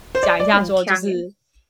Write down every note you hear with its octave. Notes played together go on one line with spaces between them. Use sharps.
C5
D5
D5